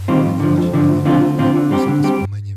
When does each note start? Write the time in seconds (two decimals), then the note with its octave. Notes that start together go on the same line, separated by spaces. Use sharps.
0.08 D#3 G3 C4 F4
0.24 F2
0.40 D3 F3
0.57 F2
0.74 D3 F3
0.89 D2
1.05 D3 F3 C4 F4
1.22 D2
1.39 D3 F3 C4 F4
1.55 D3
1.71 G3 C4 G4
1.88 D3
2.03 G3 C4 G4